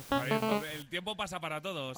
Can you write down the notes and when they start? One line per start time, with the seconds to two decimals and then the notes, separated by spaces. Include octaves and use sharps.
0.12 C#4
0.31 A3
0.42 A3
0.51 G#3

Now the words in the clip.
Pues A ver, todo- el tiempo pasa para todos.